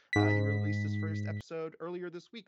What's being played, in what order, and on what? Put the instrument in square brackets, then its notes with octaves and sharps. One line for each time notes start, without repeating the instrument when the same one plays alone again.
[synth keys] G#2 B6